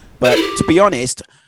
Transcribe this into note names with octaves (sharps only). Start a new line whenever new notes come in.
C5
A4
E4
G4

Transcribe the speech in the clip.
But to be honest,